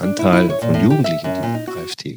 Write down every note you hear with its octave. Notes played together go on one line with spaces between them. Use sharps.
D4
E4
E4
C#5
A#2
A2
G4
E5
F#2
A#2
D#4
F#4